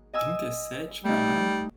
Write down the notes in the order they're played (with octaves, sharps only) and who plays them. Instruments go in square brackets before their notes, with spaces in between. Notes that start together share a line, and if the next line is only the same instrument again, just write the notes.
[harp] D#5 G#5 E6
[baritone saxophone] G3 [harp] A3 D#4